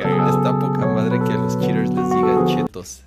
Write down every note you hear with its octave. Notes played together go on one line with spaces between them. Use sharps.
C#3 F#3 B3 A4
G#4
A4
B2 F#3 B3 C#5
B4
A4
D3 F#3 B3
F#4
F#4
A4
D3 F3 B3 G#4